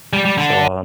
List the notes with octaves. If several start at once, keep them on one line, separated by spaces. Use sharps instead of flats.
G3
G3
D3